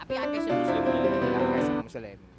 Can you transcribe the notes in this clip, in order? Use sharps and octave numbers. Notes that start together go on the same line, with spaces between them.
C4
D4
E4
B2 D4 F4
E2 C4 E4
E2 C4 E4
G3 C4
C4
B2 B3
E2 C4
D3 B3 D4